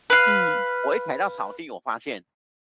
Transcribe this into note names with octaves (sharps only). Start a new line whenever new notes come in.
B4 F5